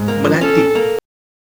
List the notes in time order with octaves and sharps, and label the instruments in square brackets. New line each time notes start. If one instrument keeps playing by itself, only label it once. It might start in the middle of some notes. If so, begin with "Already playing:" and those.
Already playing: [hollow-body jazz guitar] G#2
A#3
F3
[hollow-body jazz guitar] C#4 [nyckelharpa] A4
[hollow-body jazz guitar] A#2
A#3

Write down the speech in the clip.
melatih.